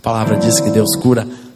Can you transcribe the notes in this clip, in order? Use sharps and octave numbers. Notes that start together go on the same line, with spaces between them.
D3 E3 F#3 A#3 C4 E4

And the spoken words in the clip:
palavra diz que Deus cura